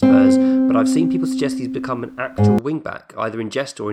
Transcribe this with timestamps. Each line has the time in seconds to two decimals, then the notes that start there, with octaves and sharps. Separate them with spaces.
0.02 C4
2.38 G#2